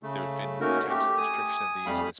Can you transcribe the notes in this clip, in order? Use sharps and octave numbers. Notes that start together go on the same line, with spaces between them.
C#3 A3
A3 A#3 C#4 D#4 F#4 A#4
A3 G4
G#5 D#6
F2 G3 A3 F5 B5